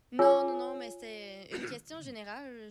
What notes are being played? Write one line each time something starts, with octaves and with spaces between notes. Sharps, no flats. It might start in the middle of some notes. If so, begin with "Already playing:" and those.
F4 G#4 C#5 G#5 E6